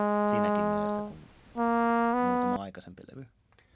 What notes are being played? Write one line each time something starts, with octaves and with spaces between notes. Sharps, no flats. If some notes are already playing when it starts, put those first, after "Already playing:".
Already playing: G#3
A#3
B3